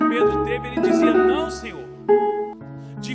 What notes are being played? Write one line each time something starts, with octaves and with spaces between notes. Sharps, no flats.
D#4
G#4
E4
F#4
E4
D#4
F#4
G#4